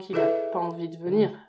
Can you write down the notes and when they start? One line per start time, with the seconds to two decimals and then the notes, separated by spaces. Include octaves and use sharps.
0.13 E4 G#4 A4 B4 D#5 E5